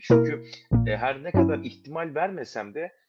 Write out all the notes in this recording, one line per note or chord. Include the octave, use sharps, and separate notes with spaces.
B2 A#3 E4 A#4
A#1 A#2 A#3
G2 F#3 C#4 E4